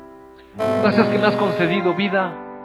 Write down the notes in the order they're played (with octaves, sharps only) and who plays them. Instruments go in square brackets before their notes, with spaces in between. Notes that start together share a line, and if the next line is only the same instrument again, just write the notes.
[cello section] G#2 B2 G3 [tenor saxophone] A3
[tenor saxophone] G#3
[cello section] F4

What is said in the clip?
Gracias que me has concedido vida